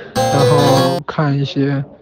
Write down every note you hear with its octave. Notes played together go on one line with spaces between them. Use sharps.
A#2 C4
A#2
B3
A#2
B3
F3 C4
F3 C#4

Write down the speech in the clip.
然后看一些